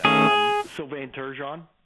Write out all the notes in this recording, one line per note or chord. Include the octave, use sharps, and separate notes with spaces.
D#3 A3 C#4 G#4